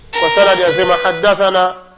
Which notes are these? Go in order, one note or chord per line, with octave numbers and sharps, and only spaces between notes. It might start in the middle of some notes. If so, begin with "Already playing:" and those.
A#4
B4